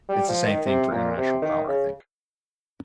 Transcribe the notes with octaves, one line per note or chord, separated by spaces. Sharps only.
G3
F3
D#3
C3
A#2
C3
D#3
C#3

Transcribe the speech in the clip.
It's the same thing for international power. I think.